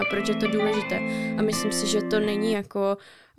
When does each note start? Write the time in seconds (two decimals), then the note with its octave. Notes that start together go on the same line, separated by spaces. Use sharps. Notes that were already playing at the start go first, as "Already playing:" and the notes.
0.02 D5
0.10 E3 A3 C4 E5
0.45 D5
0.59 G4
0.66 A4
0.74 B4
0.81 E3 A3 C4 C5
1.52 F3 C4 D5
2.24 F3 C4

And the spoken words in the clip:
a proč je to důležité. A myslím si, že to není jako